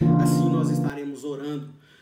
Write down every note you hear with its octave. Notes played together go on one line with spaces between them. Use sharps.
C#3 E3 A#3 D4 F4